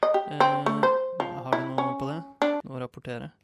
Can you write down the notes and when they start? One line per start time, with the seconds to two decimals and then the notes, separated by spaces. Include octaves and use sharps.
0.03 D#5
0.14 G4
0.40 C4
0.66 A3
0.83 C5
1.20 F3
1.53 E4
1.78 C#4
2.42 D4